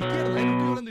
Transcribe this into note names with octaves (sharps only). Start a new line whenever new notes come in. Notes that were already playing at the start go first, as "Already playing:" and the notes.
B1 F#3
B2